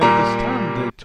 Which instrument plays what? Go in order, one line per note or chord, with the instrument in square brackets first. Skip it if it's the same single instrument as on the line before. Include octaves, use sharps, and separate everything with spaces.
[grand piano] A#2 G3 A#3 A#5